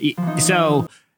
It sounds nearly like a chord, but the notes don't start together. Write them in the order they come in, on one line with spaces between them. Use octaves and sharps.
F3 E3 D#4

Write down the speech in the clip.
So